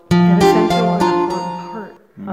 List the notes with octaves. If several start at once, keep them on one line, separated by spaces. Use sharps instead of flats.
F3
D4 F4 G4
F3 F5
D4 F4 A#5
F3 A#5